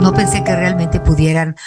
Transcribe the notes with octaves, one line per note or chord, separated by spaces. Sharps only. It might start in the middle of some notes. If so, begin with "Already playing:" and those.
Already playing: C#2 C3 E3 G4 G#4
G5
E5